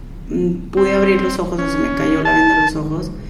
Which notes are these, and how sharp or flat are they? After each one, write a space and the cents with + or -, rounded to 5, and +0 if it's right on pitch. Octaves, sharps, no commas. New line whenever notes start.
C4 +10
C#4 +15
A5 -20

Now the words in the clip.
Mm, pude abrir los ojos o se me cayó la venda de los ojos